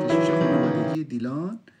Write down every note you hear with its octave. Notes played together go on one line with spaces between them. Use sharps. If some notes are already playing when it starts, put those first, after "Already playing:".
Already playing: D#3 F#3
E3 E4
E3
D#3
C#3 C#4
D#3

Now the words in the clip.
کشیش خانوادگی دیلان